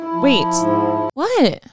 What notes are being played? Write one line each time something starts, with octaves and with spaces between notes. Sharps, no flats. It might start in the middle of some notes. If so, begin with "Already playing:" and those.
Already playing: E4
F3
G#2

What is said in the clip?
Wait, What?